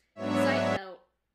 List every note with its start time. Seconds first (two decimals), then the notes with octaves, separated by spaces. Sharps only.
0.15 G#2 F#3 B3 D4 C#5 E5